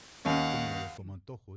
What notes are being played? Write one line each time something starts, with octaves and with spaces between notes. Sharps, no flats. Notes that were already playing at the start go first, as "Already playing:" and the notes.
D#2 C#4 F5 F#5